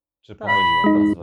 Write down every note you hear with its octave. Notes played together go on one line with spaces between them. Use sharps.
B5
G#3 D#4